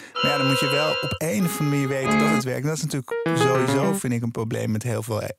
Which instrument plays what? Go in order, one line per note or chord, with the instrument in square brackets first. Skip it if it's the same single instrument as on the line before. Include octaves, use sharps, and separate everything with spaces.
[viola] B4 C5 [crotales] E6 F7 F#7 [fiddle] F6
[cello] G#4
D2 G#4
[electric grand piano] A#4
E3
G#4
C3
C#3
G3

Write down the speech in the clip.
Maar ja, dan moet je wel op een of andere manier weten dat het werkt. Dat is natuurlijk sowieso, vind ik, een probleem met heel veel